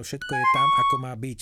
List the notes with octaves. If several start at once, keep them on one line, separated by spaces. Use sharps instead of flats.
F#6
G#5
C6
C#6